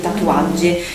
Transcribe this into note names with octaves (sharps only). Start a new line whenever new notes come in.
G#3
A3
E3
F#3